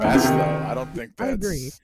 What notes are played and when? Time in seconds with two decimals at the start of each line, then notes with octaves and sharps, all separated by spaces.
0.04 E2
0.15 C3
0.25 D#3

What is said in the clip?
best, though. I don't think I agree.